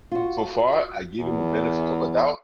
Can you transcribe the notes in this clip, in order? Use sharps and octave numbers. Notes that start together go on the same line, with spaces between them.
F4 F#4
E2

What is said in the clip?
So far, I give him a benefit of a doubt.